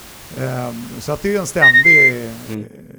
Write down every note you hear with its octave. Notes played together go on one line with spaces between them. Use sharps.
A#6
A#6
C7